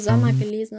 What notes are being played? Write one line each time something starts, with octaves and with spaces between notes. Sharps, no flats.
A#2
C3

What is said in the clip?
Sommer gelesen